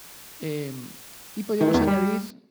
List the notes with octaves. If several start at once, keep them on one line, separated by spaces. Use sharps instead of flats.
D#3
E3
E2
D#3
G3